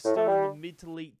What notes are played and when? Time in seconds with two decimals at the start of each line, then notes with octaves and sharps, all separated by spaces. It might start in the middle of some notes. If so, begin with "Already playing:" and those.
0.05 A2
0.16 A3
0.27 G3